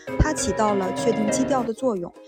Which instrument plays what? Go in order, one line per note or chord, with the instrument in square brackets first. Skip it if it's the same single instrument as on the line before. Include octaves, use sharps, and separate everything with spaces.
[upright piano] F1 [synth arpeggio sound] G#4 C5
[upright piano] F1 [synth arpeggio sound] A#4 C#5
[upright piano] F1 [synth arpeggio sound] C#5 F5
[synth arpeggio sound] C#5 F5
[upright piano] D#3 [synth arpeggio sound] C#5 F5
[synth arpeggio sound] C#5 F5
[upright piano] D#2 [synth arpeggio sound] C5 D#5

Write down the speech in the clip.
它起到了确定基调的作用，